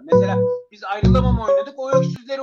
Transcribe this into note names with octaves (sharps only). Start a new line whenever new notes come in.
A2 F#3 B4
C2 A#2 F#3
C#5
C#3 F3 C5